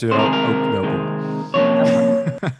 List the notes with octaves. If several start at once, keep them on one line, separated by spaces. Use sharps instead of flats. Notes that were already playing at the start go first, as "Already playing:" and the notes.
C3 D#3 G#3 C4 C5
A#4
G#4
A#4
C3 D#3 G#3 C4
C3 F3 A#3 C#4 C#5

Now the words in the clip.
euro, ook welkom. Ja, voilà.